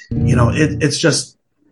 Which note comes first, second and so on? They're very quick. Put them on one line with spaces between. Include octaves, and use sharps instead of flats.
A#2 D3 F2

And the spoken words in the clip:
you know, it, it's just,